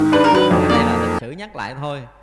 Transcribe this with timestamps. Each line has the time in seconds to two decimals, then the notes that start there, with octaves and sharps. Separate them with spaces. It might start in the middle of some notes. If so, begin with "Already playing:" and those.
Already playing: G#2 D#3
0.12 D4 B4
0.24 A#4
0.32 F#3 B4
0.51 F2
0.70 A#3 D5